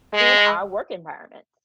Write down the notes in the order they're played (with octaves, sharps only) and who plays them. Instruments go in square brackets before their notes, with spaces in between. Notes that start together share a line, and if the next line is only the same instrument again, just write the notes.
[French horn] G#3